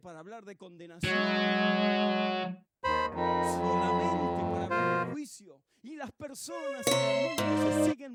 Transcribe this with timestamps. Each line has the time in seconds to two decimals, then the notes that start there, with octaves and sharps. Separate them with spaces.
1.04 F#3 G#3
2.84 D#2 D#3 C5 B5
3.14 F2 D#4 A#4 B5
3.58 F#3 A4 B5
4.33 G2 A3
4.70 B2 F3 A#3 F4 C5
6.48 C#5
6.87 C3 C#5 E5 C6 E6
7.38 G#2 D#4 C5 D5